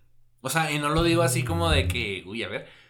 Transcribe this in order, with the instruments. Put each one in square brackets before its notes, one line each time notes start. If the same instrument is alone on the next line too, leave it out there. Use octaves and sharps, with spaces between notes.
[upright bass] C3
[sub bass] B2
F#2
[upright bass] E2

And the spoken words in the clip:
O sea, y no lo digo así como de que, uy, a ver,